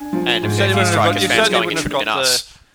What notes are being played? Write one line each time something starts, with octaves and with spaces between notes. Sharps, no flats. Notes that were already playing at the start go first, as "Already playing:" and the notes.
Already playing: D4 G#5
F3
G#2
G#3 F5
D4 F5
F3 G#4
D4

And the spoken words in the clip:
and a You fair certainly wouldn't have got, Strikers you fans going, "It wouldn't have got the us."